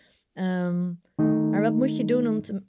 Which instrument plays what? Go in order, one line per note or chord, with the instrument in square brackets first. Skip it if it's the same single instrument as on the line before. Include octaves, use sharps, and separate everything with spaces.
[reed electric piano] D#3 A3 D#4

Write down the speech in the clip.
Um, maar wat moet je doen om